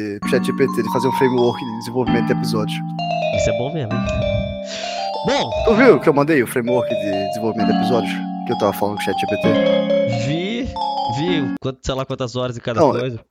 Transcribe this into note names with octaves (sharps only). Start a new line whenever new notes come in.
F#3 A#3 D4 C#6
C6
A#5
B5
A#5
A5
G#5
E3 A3 D4 G5
F5
E5
D#5
D5
G3 C4 E5
D#5
D5
F5
G5
A5
A5
D#5
E5
D#5
D3 F3 A3 C4
D5
D#5
F5
F#3 A3 C#4 F5
F#5
G5
G#5
G#5
G#5
G5
D#5
F3 G#3 C#4 C#5
C5
C#5
C#5
F5
A5
G#5
G5
G#5
F#3 A#3 C#4